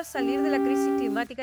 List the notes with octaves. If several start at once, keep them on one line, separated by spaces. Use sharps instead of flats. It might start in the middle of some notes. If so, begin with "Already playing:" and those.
C#4 G4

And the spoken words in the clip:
a salir de la crisis climática